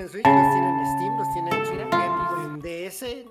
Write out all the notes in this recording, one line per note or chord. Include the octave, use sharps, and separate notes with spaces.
C#3 A5
A4
F4